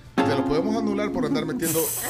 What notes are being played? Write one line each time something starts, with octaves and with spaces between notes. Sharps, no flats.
C4 C#4 F4 G#4 A5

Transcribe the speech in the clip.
Te lo podemos anular por andar metiendo